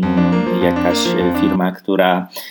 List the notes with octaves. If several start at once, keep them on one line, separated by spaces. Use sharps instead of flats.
F2
D4
A#3
F3
F2
D4
A#3
F3
F2
D4